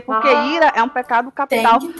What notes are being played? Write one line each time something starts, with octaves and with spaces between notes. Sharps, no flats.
A3
A#3
D4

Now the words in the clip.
Porque ira é um pecado capital.